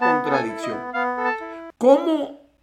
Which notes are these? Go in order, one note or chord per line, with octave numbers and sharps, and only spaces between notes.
B3 A5
A4
G#5
E4
D#5
B3
B3 F5
A4
A5
E4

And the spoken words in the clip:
contradicción. ¿Cómo